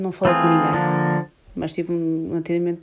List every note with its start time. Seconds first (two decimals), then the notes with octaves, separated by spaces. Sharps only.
0.25 E3 A3 C4 F4 G#4
0.72 D3 F3 A#3 D4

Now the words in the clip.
não falei com ninguém, mas tive um atendimento